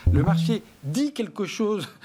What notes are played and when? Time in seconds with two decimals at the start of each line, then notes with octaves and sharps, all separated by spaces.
0.06 F2
0.17 C3
0.27 E3